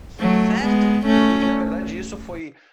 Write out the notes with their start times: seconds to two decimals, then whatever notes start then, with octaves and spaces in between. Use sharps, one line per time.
0.20 F#3 A3
0.63 G#3 B3
1.07 A3 C#4